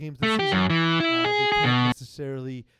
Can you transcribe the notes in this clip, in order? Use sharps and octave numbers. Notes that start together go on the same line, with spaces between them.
A3
G4
F#2
E3
E4
G#4
G#4
B2